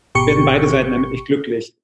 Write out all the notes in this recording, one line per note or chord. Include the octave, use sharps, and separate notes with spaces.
G#1 B2 G4 C#6 C#7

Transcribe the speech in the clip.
werden beide Seiten damit nicht glücklich.